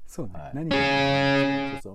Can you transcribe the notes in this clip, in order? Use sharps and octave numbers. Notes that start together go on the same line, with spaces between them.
C#4 G#4